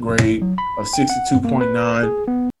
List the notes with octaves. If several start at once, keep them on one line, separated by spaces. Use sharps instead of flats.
A#1
F#3
B5
G5
F#5
A#3
B4
G#4
B3